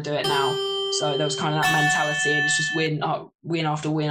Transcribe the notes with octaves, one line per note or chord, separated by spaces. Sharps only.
G4 G7
F#5 C#6 A6 E7 G7